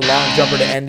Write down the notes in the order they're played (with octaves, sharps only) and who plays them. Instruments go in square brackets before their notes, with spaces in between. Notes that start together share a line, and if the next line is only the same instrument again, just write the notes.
[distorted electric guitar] C#2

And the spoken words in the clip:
long jumper to end